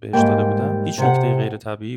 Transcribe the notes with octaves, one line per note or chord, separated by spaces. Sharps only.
G#2 G3 A#3 G5
C3 G4 F#5